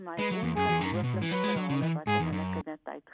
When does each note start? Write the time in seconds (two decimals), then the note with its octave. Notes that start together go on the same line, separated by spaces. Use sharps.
0.18 G#3 B4
0.31 F#3
0.43 E2
0.56 F#2 G#4
0.69 E2
0.81 F#2
0.94 G#2
1.04 B2
1.13 G#2
1.22 E3
1.31 F#3 B4
1.44 G#3
1.56 F#3
1.70 C#3
1.82 E3
2.07 G#2 G#4
2.20 E2
2.32 F#2